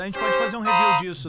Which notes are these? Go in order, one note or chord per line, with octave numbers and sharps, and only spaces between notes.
C#4 G4 C5
C5 F5 A#5 B5 D#6